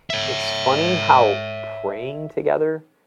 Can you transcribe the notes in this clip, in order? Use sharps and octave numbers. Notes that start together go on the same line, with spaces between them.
C#5 E5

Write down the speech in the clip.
It's funny how praying together